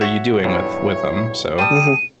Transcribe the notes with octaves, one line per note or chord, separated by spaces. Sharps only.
F#4 C#5 E5 C#6
B1 E2 G2 E4 C#5
G3 G5 A5 D#6 D#7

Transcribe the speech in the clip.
are you doing with with them? So. Mm-hmm.